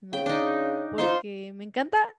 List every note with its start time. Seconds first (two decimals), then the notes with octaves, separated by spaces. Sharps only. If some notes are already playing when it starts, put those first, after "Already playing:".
0.13 C#3 G5
0.26 D4 D#4
0.98 D#4 F4 C5 C6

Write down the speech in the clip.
¿no? Porque me encanta